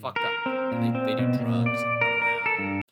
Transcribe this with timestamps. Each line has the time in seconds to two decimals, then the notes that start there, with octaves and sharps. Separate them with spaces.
0.16 A#4
0.46 C4
0.72 A#2
0.95 C4
1.19 B2
1.39 A#2
1.66 D5
2.01 A#4
2.22 A#4
2.46 A4
2.59 G2